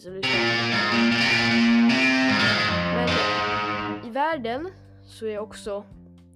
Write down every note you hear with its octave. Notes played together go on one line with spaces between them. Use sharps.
C3
A#2
G#2
A#2
A#2
C3
A#2
A#2
C3
G#2
A#2
G#2
F2
G#2